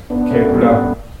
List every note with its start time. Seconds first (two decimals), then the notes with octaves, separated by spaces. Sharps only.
0.10 B3 D4
0.30 A3 C#4
0.49 G3 B3